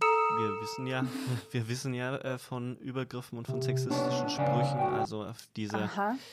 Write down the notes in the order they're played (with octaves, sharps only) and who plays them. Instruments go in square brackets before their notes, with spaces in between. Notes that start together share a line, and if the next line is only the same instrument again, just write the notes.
[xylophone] A4 A#5 D#6 E6 C#7 E7
[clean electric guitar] C3
B3 D4 C#5 A5
C#3 B4 D5 F5 G#5
C2 F#4 G5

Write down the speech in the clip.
wir wissen ja, wir wissen ja äh, von Übergriffen und von sexistischen Sprüchen, also auf diese,